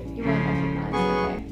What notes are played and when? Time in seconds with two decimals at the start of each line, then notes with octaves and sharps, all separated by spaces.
0.20 C#3 F3
0.93 F#3 B3 G#4 C#6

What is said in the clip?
You weren't recognized. Okay.